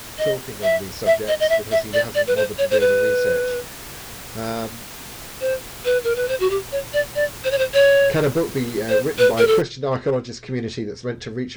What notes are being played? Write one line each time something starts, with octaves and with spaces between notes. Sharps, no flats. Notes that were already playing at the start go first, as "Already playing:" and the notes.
D#5
E5
E5
D#5
D#5
E5
E5
D5
D5
B4
C5
C#5
C5
B4
C5
B4
A#4
B4
C5
F#4
G4
C#5
D5
D5
C5
C#5
C5
C#5
C5
B4
A#4
A4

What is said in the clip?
talking on these subjects because he hasn't bothered to do any research. Um, can a book be uh, written by a Christian archaeologist community that's meant to reach